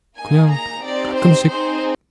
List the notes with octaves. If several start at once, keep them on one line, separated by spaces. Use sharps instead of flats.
A#3 D#4 G#4 G#5
A#5
C4 D#4 G4 D5
C5
C4 D#4 G#4 C5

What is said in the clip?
그냥 가끔씩